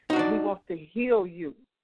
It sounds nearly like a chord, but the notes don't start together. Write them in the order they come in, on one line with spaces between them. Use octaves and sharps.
D#4 F#4 D4 D5